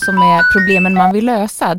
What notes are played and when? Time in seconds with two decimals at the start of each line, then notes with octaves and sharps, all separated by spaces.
0.02 G6
0.17 B5
0.39 F#6
0.58 A#6
0.71 E7
0.96 F#5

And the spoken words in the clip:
som är problemen man vill lösa.